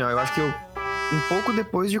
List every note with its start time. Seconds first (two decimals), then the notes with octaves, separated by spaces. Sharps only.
0.17 D4 G#5
0.77 E4 G4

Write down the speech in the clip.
ó, eu acho que eu um pouco depois de